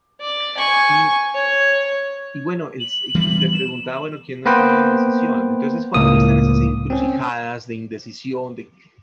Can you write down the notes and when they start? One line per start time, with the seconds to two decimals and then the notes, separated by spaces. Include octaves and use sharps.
0.21 D5
0.57 G#5 C#6
1.35 C#5
2.80 F#7
3.15 E3 G3 B3
3.54 E7
4.46 A#3 B3 B4 C5 G5
5.94 C#2 A2 A#3 D#6
6.90 C4 C#4